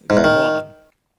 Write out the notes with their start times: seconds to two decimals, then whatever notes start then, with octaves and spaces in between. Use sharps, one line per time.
0.10 G#2
0.17 E2
0.24 D#3